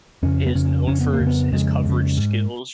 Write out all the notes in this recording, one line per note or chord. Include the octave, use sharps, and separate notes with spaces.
F2 C#3 C#4
B3
F2 C#3 C#4
F2 C#3 C#4
B3
A#3
F2 C#3
B3
F2 C#3 G#3
F2 C#3
G#2